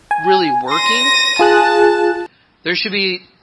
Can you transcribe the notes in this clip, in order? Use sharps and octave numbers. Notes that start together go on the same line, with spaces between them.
G#5
C6 A#6 D#7
F4 G#4 A5 F#6